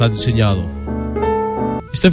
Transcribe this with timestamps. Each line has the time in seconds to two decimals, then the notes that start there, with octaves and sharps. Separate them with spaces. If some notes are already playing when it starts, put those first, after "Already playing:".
Already playing: G#4
0.17 A2 E3 G#3
0.52 C#2
0.87 B2 A3 D4
1.16 G#4
1.22 C#2 A4
1.57 B2 A3 D4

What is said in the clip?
ha enseñado. Este